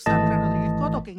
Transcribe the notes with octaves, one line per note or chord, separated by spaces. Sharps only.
G#1 E3 A3 D#5 A5